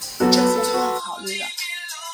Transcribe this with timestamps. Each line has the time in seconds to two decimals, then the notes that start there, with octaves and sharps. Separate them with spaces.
0.20 F#3 B3 F#4 A4
0.38 B4
0.56 A4
0.74 F#4